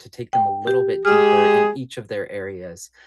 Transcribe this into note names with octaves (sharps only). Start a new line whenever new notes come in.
G5
G4
G#3 G4 G#4 F6